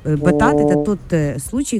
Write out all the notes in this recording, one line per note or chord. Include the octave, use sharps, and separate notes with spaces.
D3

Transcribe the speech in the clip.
э, батат это тот случай,